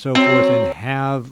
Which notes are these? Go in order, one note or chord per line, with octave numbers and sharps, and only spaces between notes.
F#3 C4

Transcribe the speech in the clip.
so forth, and have